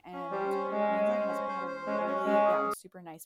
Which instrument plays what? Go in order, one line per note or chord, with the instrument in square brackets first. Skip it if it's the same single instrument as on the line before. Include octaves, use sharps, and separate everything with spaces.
[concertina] C#4
[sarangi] G3 [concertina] C5
[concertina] C#4
[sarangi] G#3 [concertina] C#4
[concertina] C#4
C5
C#4
C5
C5
[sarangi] G#3 [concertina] C#4
[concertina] C#4
[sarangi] G#3 [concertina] C#4
[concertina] G#4